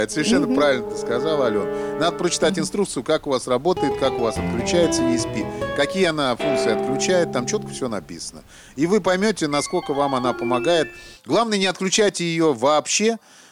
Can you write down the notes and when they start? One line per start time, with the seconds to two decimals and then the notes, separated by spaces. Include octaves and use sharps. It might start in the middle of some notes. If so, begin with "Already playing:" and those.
0.12 G#3
0.84 D3 D4 A4
3.77 G#4
3.91 B3
4.05 G4
4.19 E5
4.36 F2
4.59 G3
4.83 E4
4.99 E4
5.19 B2
5.41 G#3
5.61 C#5
6.39 C#2 C#3 G4 A#4 E5
9.52 C7
9.66 C#6
9.83 G5
9.95 G#5
10.08 C#6
10.24 F4
10.42 D7
10.54 E7
10.69 A6